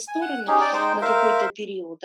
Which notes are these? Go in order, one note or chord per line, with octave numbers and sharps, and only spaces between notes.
G#5
F#5
C#4 D#4 G4 G#4
D5 G5
G#3 D#4 C5 G5
A#4 C5 E5 F5